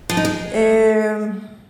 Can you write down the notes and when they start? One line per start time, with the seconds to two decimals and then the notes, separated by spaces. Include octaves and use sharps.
0.10 F3
0.17 D#4
0.25 G#3